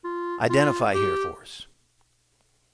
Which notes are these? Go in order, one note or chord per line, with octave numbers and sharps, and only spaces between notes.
F4
F4
G4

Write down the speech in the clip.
identify here for us.